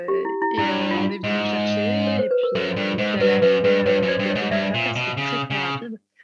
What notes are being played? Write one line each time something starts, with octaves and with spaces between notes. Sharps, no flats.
G4
E4
E4
G2 E4
F4
G#2
C#5
C5
B4
A#4
F#2 A4
G2
G#2 C5
G2 B4
F#2 B4
G2 B4
G2 B4 C#5
F#2
C5 D5
G2
C#5 D#5
G#2
G2 D5 E5
A#2
B2
C#3
C#3